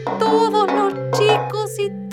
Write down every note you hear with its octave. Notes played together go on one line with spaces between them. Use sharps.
F#3
D3
C#4
C5
G#5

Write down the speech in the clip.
todos los chicos y